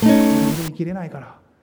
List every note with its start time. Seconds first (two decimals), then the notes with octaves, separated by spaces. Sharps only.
0.02 A3
0.06 D#4
0.09 C#4